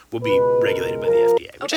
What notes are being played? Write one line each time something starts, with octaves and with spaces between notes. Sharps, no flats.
C#2 B2 G#3 B4
A#4
F3 A#4